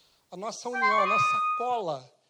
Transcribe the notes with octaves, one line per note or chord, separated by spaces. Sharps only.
G5
C6
C#6
D5
D#6